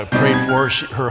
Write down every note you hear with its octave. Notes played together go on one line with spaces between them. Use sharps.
B2 G3 C4 D#4 G6
G#6
F6
G6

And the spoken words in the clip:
I prayed for, she, her